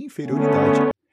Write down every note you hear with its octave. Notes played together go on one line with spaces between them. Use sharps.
D3 A3 B3 C#4